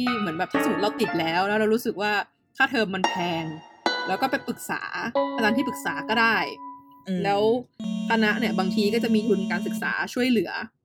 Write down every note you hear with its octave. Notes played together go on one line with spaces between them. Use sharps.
F#5 D#6 E6
C#4 D4 A4 C#5 D#5
F5 A5
A#5
B4
C#4 B5
F#3 A3